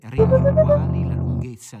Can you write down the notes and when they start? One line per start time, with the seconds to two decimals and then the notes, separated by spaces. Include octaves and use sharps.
0.18 E2 C3 F3 A4
0.31 C5
0.44 C#5
0.56 D#5
0.68 D5